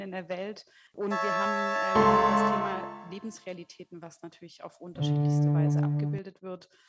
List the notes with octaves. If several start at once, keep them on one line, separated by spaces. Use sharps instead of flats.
C#5 E5 A5
C#2 A4 C6
D3